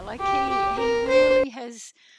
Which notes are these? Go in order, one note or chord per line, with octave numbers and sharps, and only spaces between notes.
G4
G4
A#4
C5